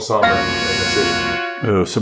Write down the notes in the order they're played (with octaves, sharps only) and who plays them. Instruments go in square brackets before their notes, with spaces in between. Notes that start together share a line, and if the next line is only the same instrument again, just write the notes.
[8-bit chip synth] C2 F2 A#3 [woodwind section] F4 F#4 [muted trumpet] C#5 [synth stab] F5 A#6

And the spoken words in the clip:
samem naselju. Se